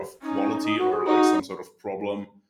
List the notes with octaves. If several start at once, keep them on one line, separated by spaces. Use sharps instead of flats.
C#4 D#4
D#4
F#4
G#4
D#4 F#4